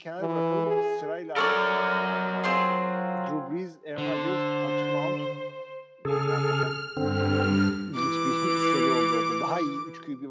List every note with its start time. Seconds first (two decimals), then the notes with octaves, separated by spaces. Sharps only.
0.21 E3
0.66 G#4
1.36 F#3 A4 A#4 C#5 D5
2.44 C4 F4 G#4
3.98 D3 C5
6.05 C#3 G#4 A4 F6
6.97 G2 D3 C4 F6
7.95 E3 D6